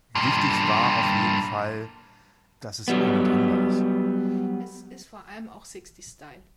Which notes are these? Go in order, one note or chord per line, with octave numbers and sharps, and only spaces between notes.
G2 A#2
F#3 G3 B3